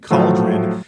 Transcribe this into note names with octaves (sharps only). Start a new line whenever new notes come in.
A2 F3 F#3 A3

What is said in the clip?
cauldron.